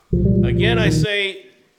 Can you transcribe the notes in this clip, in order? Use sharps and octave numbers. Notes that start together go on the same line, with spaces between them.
C2 A#2 F3
G3
F3
D#3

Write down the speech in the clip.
again, I say,